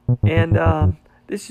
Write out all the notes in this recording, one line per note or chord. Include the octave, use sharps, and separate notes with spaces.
B2
G#2
G#2
G#2
F#2
F#2